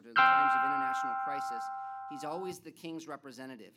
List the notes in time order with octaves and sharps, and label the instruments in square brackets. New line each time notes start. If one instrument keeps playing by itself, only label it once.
[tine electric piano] G5 C6 E6 F6 G6